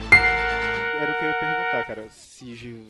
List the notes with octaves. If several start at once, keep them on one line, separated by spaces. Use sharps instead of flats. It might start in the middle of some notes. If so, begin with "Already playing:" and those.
A#4 F#5 C7